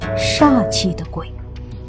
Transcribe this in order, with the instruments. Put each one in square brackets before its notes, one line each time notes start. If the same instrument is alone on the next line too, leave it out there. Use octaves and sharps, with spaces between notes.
[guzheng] G#2 F#3 A3
G#2 F#3 A3